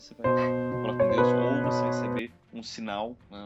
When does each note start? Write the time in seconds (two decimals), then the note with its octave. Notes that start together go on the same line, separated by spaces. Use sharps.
0.24 B2 C5
0.72 B2
1.00 C#5
1.09 C5
1.18 B2 B4
1.64 B2